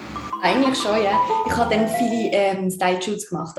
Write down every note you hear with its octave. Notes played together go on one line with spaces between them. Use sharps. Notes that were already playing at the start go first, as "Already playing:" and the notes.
B4 D6
E4 C6
E4 D6
B4 C6
F4 D6
C5 D6
F4 B5
A4 A5
D4 A5
B4 G5
D4 E5
G4 F5
E4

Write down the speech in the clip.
eigentlich schon, ja. Ich habe dann viele ähm, Style-Shoots gemacht.